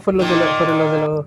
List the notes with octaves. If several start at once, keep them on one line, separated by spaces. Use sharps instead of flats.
A#2 D#3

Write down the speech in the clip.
fueron los de los, fueron los de los